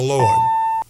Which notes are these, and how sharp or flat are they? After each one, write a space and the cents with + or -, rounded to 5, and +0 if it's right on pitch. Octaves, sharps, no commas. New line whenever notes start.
A5 +30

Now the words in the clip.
Lord,